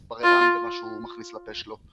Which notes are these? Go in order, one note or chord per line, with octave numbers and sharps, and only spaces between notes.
F4